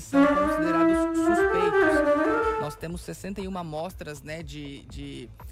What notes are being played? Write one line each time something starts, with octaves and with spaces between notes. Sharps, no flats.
C#4
D4
D4
D#4
E4
E4
F4
G4
A4
G#4
G4
D#4
D4
D4
D#4
A4
A#4
A4